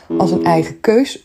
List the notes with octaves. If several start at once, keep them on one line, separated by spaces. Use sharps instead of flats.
E2